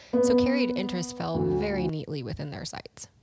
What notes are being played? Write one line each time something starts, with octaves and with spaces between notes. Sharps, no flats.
B3
D2